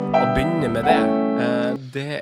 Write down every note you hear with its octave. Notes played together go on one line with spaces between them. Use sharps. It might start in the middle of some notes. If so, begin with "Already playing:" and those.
Already playing: D3 G3 B3
E5 G5
F#5
E3 A3 C#4 E5 G5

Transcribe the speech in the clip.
og begynne med det, eh, det